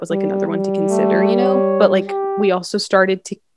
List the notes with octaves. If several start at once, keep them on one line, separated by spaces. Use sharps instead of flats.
G3
G3
A3
C#5
G4